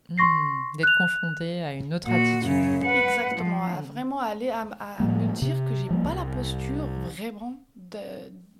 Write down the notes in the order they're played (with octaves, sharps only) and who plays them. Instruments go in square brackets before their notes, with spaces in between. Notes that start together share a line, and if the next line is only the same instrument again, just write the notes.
[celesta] C6 C#6 A#6 C7
F#6 F7
[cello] A#2 F#4
F#2 C#3
B4 F#5
F3
[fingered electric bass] A2 F3 G3 A#3
C3
F3 G3 A#3
C2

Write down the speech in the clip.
Hmm, d'être confronté à une autre attitude. Exactement, à hmm. vraiment aller à, me dire que j'ai pas la posture vraiment de,